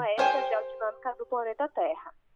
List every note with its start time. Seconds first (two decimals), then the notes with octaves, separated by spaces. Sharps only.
0.18 G4 A#4 C5 G5 G#5